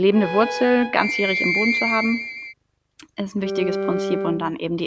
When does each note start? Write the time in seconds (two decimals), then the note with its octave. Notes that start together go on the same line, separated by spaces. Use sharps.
0.15 B4 G#5
0.98 C7 D7
3.45 G3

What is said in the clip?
lebende Wurzel ganzjährig im Boden zu haben, ist ein wichtiges Prinzip und dann eben die